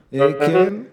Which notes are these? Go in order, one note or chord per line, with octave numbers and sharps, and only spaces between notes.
C#3
D3
F#3